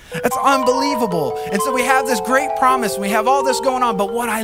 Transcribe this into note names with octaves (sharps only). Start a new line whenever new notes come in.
B4
G5 C6
D#5 C6
B5
B4 A#5
D#5 B5
A4
F#5
A4
C6
C5 B5
A4 G#5
F#5 A5
E5 G#5
G5
E5 G#5
G4
C5
G4
G4
A#5
A#4 A5
G5
A#4
A#4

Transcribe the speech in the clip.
That's unbelievable. And so we have this great promise. We have all this going on. But what I